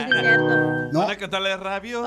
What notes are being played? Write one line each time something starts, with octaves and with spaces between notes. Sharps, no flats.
B2 D#3 G6